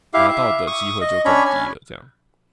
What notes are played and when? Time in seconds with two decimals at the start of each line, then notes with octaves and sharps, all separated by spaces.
0.14 E4 G4 E5 F5
0.28 E5
0.67 C#6 D#6
1.01 D#5
1.25 C#4 D4 C#5 B5
1.45 G#5